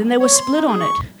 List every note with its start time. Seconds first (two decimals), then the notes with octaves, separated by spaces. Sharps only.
0.20 C#5
0.35 C6
0.53 D#4
0.68 G#4
0.80 C#6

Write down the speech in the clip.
And they were split on it.